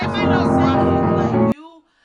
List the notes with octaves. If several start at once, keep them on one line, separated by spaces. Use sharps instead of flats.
F#1
F2 C3 D#3
F#1
F2 C3 D#3
F#1
F2 C3 D#3
F#1
F2 C3 D#3
A#1
A2 F#3 A3 C#4